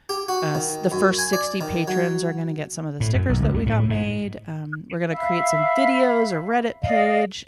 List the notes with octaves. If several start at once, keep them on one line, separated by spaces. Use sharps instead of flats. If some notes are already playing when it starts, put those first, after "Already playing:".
G4
F#4
D#3
F#2
G#5
D5
D#3
F#3
A2
F#2
B1
C#2
G2
A2
G#2
E5 F5 B5
D5 D#5 F5